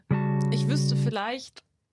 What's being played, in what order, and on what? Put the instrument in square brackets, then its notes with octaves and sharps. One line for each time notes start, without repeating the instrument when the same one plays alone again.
[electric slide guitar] C#3 G3 F#4 A5